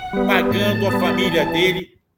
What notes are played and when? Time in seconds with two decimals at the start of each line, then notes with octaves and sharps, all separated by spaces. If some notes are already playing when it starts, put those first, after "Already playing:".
Already playing: F#5
0.13 G3 B3
0.51 A2 A5
0.90 G3 B3
1.28 E3